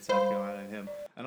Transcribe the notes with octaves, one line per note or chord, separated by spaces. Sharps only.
G3 C5 F5 B5
D5